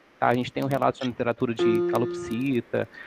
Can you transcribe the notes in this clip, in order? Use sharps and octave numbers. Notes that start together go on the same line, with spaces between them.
F3